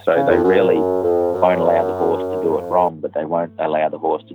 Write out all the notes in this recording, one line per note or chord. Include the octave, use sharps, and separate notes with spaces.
C#3
F2
F#2
A#2
F#2
F2
F#2
F2